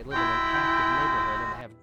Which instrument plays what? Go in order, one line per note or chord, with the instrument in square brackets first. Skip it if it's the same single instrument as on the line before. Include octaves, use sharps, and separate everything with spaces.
[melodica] G#3 F#4 [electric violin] E4 G5